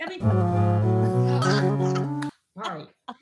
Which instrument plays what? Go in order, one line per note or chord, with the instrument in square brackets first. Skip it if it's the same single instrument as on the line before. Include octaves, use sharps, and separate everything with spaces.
[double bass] G#2 [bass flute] A3
[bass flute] F#3
F3
[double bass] G#2
[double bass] A2 [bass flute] F#3
[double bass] B2
[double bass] C#3 [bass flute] F#3
[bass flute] G#3
F#3
G#3
F#3
D4